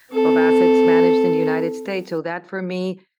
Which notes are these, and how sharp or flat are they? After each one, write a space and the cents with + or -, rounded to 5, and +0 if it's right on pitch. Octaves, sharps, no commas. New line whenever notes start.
C4 -20 A4 +0